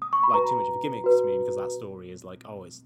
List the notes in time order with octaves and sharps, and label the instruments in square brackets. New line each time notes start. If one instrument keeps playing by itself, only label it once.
[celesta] D#6
C#6
B5
F#4 B4 A#5
F#4 B4